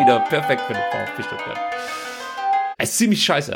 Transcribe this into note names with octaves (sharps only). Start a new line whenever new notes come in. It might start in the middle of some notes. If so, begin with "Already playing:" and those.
Already playing: G4
D#4
D4
B3
B4
F4
G#4
D4
B4
D#4
F4
B3
D#4
B3
C5
G4
G#4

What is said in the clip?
wieder perfekt für den VfB Stuttgart. Es ist ziemlich scheiße.